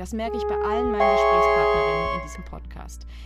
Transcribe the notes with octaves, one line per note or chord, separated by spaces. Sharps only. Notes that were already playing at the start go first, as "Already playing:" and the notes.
G#4
C#5 E5 G5 C6 C#6